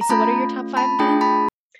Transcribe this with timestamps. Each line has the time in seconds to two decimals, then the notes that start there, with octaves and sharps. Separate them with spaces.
0.01 A#5
0.09 A3 C#4 F4 A5 B5
0.77 A5 B5
0.99 A3 D4 F4 G#4 G5 A5
1.21 A5 B5